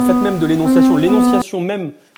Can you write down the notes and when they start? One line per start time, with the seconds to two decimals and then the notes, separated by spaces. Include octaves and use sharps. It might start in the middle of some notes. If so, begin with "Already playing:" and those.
Already playing: B3
0.62 C4
1.07 B3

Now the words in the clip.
fait même de l'énonciation, l'énonciation même